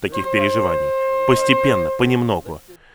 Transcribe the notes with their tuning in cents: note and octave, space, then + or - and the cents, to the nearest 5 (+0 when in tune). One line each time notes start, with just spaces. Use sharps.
C5 +25